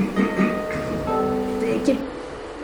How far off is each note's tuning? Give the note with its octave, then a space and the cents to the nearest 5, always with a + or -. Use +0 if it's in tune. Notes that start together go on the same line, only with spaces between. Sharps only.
A4 +45 D#5 +0
G3 +0 B3 +45 A4 -10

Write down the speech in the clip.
Eh,